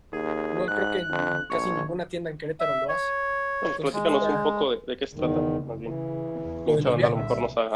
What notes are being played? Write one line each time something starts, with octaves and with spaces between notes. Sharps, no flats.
D#2 G#4
G#2 F#6
F2
A#1 C#5
E5
C#5
G#3
F#1 E2 D#3
C#3 E3
E2 C#3
C2 A#2 D3
E5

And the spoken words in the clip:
no creo que en casi ninguna tienda en Querétaro lo hace. No, pues Entonces, platícanos ya- un poco de, de qué se trata, más bien. Mucha banda a lo mejor no sabe.